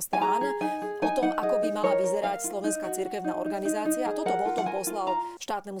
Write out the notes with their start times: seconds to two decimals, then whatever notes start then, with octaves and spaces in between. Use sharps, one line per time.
0.13 G#5
0.21 G#4 A#5
0.41 G#4
0.61 D#4 G#5
0.82 G#4
1.02 D#4 G#5
1.22 D#4 F#5
1.42 G#4 D#5
1.63 D#4
1.83 A#4 C#5
2.04 A#4
2.23 A#4 F5
2.44 F4
2.64 D#4
2.84 F#4
3.05 F#4
3.24 D#4
3.45 D#4
3.65 D#4
3.85 D#4
4.06 G#4
4.26 A#4 F#5
4.45 F4
4.58 F#5
4.66 A#4 G#5
4.87 F4
5.07 F4 A#5